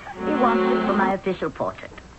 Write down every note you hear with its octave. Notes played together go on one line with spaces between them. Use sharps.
F#3 A3 C4